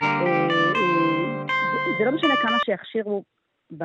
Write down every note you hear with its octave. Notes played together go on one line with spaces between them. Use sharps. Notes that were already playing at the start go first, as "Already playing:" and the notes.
D3 G3 A#3 A#4
G4
D5
C5
C5
D5
D5